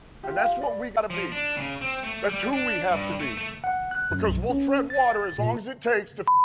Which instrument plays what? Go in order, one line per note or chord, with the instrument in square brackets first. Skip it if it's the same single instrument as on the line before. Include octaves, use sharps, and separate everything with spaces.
[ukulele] F4 G4 E5
F4 G4 F5
D5 B5
[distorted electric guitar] F3
D4
C#3
C4
A3
G3
D4
G2
A3
A3
[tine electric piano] F#5
F#6
F#2
B1
C#4
A6
A#2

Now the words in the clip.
And that's what we got to be. That's who we have to be. Because we'll tread water as long as it takes to